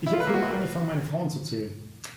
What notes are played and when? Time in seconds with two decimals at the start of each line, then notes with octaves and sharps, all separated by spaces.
0.06 E4
0.13 F4
0.20 B4
0.27 A#3
0.34 F#4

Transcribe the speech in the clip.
Ich habe früher mal angefangen, meine Frauen zu zählen.